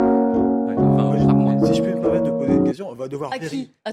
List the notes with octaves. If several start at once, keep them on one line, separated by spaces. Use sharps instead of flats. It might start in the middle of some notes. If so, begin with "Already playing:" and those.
Already playing: A#3 C#4 F#4 A#4
A#3 C#4 F#4 A#4
C#3 G#3 C#4 F#4
C#3 G#3 C#4 F#4
E3 A#3 E4 A#4 C#5
E3 A#3 E4 A#4 C#5
D#3 F#3 C#4 G#4